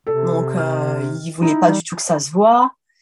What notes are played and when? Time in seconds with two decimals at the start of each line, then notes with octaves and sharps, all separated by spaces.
0.07 C3 A4
0.58 F6
1.42 D#4 E4
1.66 G3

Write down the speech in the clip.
Donc, euh, il ne voulait pas du tout que ça se voit.